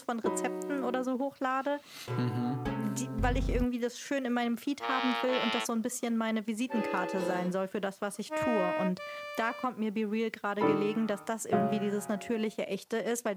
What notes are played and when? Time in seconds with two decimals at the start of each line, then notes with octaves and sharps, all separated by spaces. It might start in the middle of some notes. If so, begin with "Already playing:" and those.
0.24 F#3 D#4 B5
2.08 B2 D3
2.65 C3 G#3 A3 C#4
3.18 F#1 D#2
4.80 A#2
5.28 A2
6.70 D4 E4 G4 G#4 B4 C#5 A5
7.18 E3 A3 B3 C4
8.31 D#4
8.99 D5
10.61 D#3 D4 A4 B5
11.52 C#3 F#3 G#3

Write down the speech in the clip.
von Rezepten oder so hochlade, die, weil ich irgendwie das schön in meinem Feed haben will und das so ein bisschen meine Visitenkarte sein soll für das, was ich tue. Und da kommt mir Be Real gerade gelegen, dass das irgendwie dieses natürliche, echte ist, weil